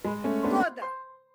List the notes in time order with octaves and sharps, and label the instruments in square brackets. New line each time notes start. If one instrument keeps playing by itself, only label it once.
[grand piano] G#3
A3 C#4
B3 D4